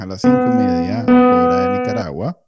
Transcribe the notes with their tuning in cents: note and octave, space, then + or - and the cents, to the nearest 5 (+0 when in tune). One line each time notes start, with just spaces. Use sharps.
B3 +25
B3 +15